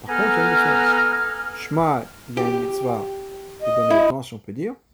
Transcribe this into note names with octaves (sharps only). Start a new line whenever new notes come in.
B3 A4 G#5 A#5 F6
G4
D#5
E4